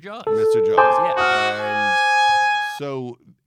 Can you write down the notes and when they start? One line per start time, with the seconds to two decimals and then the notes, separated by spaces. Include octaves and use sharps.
0.27 A4
0.78 C5 G#5 A5 D6
1.17 F#4 D#6 F6
1.61 G#5